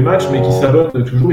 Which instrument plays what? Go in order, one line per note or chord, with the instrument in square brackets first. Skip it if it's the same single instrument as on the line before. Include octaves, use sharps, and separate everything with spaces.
[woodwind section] F#2 [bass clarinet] C#3
[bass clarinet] D#3